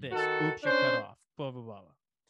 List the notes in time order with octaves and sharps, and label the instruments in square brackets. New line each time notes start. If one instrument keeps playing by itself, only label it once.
[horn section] D#3 F#4 A4
C#4 D4 C5